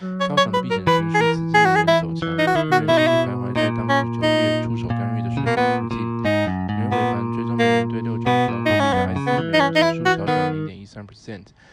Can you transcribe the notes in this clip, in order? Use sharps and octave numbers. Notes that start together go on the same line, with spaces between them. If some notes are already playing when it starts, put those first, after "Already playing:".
Already playing: F#3
C#5
C#5
B4
A#4
E3 B4
G#4
A#4
G#4
F#4
G#4
E4
E3
D#4
F#4
D#3 E4
F#4
B2 E4
D#4
E4
A#2 D#4
C#4
D#4
A#2
C#3
B2 A#3
A#2 B3
A#2
G#2 D#4
F#2
G#2
A#2 B3
A#3
B2 B3
A#2
G#2 D#4
C#4
F#2 B3
C#3
B3
E3
D#4
C#4
D#4
E4
F#4
D#3 B3